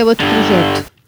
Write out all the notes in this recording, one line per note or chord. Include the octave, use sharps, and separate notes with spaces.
G2 D3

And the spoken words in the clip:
é outro projeto.